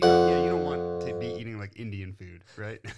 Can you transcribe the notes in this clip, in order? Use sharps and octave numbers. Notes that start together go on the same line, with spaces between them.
F2 F#5